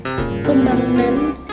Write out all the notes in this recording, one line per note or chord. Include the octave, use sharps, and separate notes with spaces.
C3
A#2 C#3
D3 G3 A#3 C#4
A#2 E3
G3 A#3 C#4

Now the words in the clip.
pembangunan